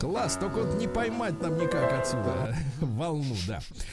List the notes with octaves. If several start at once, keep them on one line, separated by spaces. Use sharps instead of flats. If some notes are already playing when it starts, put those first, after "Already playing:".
F#2
F#3 B3
A2
E3 B3
C5
D5
E2 C5 E5
C3 F#3 C4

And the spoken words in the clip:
Класс, только вот не поймать нам никак отсюда волну, да.